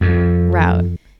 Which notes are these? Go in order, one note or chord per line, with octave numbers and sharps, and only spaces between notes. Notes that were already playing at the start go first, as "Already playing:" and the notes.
F2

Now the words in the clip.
route,